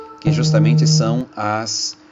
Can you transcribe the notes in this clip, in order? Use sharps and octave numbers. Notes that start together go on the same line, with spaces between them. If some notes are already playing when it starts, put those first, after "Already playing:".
D#3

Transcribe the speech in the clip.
que justamente são as